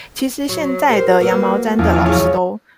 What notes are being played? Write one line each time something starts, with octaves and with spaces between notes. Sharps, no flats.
F#3
G4 A#4 C5
F#3 A#3 B4
E2 F3 C#4
C#4 G#4